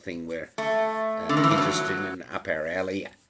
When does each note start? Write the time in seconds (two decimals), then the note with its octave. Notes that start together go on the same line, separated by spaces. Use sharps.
0.58 A3
1.29 D3
1.37 D#3
1.44 E3
1.51 F3
1.58 F#3